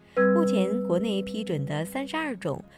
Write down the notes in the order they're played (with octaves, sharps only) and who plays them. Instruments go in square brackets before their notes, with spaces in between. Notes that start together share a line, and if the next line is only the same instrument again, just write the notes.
[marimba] G3 C4 G#6 [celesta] B4 E6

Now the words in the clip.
目前，国内批准的三十二种